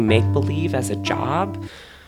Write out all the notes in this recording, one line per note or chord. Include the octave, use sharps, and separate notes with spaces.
G2
E4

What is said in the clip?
make believe as a job.